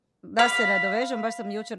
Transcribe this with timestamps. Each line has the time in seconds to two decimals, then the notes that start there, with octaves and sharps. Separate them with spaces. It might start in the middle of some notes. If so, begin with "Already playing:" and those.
0.39 F5 B5